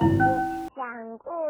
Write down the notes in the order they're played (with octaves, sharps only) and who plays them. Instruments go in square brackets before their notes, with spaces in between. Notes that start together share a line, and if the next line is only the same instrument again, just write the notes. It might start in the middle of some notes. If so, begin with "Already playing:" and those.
[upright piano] G#1 [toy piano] E4
[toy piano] C#4